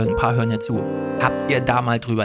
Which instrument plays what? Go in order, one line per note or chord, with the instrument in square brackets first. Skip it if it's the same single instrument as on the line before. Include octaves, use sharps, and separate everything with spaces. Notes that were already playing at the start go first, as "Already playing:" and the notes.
[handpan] A#4 C5
[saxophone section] G2 C4 [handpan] D#3
[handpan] D5